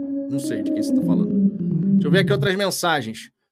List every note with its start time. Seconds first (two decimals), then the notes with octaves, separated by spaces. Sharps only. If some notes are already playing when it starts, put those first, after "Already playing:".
Already playing: C#4
0.44 D#4
0.56 C#4
0.67 D#4
0.79 C#4
0.90 C4
1.02 F3
1.13 G#3
1.30 G3
1.60 F3
1.71 D#3
1.83 G3
1.99 F3
2.12 D#3
2.17 C#3
2.28 C#3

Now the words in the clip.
Não sei de quem você está falando. Deixa eu ver aqui outras mensagens.